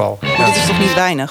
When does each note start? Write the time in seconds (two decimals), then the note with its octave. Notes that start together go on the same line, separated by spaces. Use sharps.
0.23 C#2 C#5
0.36 A5
0.51 E2 D4
0.64 F2 F3
0.80 C4